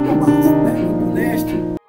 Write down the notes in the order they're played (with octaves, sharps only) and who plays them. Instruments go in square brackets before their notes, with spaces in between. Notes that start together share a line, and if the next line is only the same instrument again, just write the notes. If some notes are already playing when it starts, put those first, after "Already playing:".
Already playing: [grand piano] C3 D4
D#3
C3 D4
D#3 D#4
A#2
F3
A#2 D#4
F3
D#4
A#2 D#4
F3